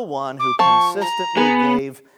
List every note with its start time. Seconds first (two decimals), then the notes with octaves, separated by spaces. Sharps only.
0.40 D6
0.59 F3 A5 C#6
1.02 A#5
1.37 B3 G#4